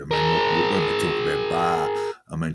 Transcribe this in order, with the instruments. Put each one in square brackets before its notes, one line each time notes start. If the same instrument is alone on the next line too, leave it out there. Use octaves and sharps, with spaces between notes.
[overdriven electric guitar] G#4 A#4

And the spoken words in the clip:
I mean, look, when we talk about Barr, I mean,